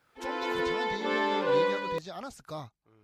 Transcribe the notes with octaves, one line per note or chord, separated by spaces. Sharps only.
C4 F4 A4 B4
G3 D4 G4 A4 C5
B4